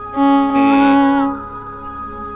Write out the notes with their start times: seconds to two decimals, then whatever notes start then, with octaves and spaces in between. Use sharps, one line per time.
0.15 C#4
0.52 C#4